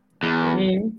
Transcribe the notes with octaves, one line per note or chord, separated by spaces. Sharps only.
E2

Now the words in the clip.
mhm.